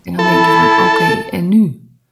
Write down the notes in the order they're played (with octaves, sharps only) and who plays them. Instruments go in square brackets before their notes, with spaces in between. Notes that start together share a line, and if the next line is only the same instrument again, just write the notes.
[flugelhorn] E4 [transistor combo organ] A4